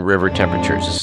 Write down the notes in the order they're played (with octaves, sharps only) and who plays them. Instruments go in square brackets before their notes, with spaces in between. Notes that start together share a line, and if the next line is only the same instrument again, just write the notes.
[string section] F2 G#2 G#3 D4